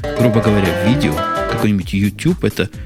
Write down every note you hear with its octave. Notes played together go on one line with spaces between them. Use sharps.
D3
G#3
F2
E3
F3
D4
B3
E4
G3
A#2